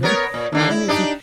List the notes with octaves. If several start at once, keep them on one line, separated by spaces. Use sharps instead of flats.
B3 A#4 C#5
A#2
D#2 D3 A#3
E4
D4 D#4 G4